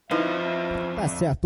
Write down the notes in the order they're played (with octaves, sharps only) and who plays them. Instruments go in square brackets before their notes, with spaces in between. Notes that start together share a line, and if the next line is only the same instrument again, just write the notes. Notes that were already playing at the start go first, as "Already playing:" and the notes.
[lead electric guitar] F2 D#5 [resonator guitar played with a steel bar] F3 [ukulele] D#4 E4 B4 [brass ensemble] E5
[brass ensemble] D3 E5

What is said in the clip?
Tá certo.